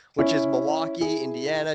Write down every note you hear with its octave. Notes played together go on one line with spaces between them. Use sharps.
C#4 E4
E4 G#4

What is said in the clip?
which is Milwaukee, Indiana,